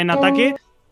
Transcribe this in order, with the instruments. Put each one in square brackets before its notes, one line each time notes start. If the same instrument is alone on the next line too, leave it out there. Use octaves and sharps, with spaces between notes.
[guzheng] C#4